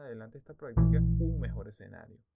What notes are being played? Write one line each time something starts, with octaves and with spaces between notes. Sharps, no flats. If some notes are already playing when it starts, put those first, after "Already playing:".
A#1 E3